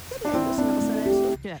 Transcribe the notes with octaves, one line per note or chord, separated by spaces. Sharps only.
D4
C4 E4
C4 D4
A3
G4